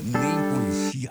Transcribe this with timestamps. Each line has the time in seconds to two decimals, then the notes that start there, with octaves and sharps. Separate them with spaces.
0.14 G3 D4 A4